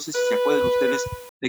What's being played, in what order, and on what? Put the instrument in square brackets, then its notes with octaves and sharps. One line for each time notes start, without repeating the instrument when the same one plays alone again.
[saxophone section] B4